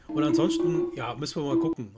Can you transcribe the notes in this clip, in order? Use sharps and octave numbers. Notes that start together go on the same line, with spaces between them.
D#4
E4
F4
F4
E4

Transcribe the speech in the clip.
Und ansonsten, ja, müssen wir mal gucken.